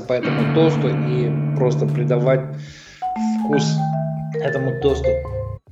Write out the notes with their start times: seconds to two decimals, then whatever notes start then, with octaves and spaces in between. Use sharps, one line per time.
0.23 D3 A3 A#3 C#4 D#4
3.02 F#5
3.16 A3
3.41 G#5
3.53 D#3
3.78 G5
3.93 E5
4.34 A#4
4.48 A6
4.65 C3
4.82 D2
5.04 C5
5.25 G#2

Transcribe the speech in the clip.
по этому тосту и просто придавать вкус этому тосту